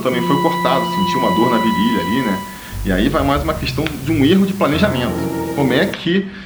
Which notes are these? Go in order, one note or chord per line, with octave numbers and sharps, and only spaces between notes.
F3 B5
G1
F#2
E2
D2
C3
F#3
A1
A#2
F2 C3 E6
F1 F#2 E3 A#4